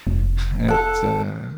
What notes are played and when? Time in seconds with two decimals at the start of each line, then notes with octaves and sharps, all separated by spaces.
0.07 F1
0.68 A4 F#5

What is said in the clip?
et äh,